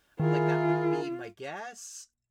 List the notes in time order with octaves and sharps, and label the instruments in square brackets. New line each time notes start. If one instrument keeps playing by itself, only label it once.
[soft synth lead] D#3 [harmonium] E4 G#4 A#4 [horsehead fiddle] F4